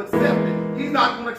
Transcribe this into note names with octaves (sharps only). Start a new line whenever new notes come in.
E3 G#3 A#3 B3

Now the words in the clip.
accept it. He's not going to